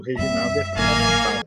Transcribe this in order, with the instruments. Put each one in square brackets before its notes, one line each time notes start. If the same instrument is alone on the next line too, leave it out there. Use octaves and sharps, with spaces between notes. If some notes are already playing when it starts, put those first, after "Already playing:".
[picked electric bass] F#2 G3 C4 [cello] E5
[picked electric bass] G#1 A2 F#3 [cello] A#3 [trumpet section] C#4 F5 G#5